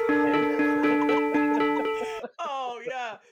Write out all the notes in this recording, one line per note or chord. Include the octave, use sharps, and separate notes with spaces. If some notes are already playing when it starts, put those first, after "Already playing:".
Already playing: A4 A#4
D4
A4
D4
D4 A4
A4
D4
A4
A4